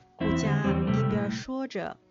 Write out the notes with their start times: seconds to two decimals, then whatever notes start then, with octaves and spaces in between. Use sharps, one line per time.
0.20 E2 C4 E4
0.43 D3 G3
0.64 E2 G3 C4
0.87 C3 G3 A3
1.09 A2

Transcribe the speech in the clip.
顾佳一边说着，